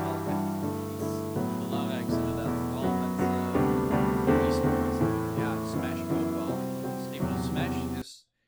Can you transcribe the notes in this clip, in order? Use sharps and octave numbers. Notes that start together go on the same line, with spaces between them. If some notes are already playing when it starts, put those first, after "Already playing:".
Already playing: G2 E3 G3 D4 F#4
G2 E3 G3 D4 F#4
G2 D3 A3 E4
G2 D3 A3 E4
A2 F#3 B3 F#4
A2 F#3 B3 F#4
E2 B2 A3 E4
E2 B2 A3 E4
F#2 F#3 B3 F#4
F#2 F#3 B3 F#4
D2 C3 G3 B3 D4
D2 C3 G3 B3 D4
E2 D3 A3 C4
E2 D3 A3 C4
A2 E3 A3
A2 E3 A3
F#2 E3 B3 E4
F#2 E3 B3 E4
C3 G3 C4 F#4
C3 G3 C4 F#4
E2 C3 F#3
E2 C3 F#3